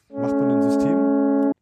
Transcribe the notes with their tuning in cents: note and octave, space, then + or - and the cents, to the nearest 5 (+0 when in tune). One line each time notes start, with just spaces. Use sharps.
A3 -35 C#4 +5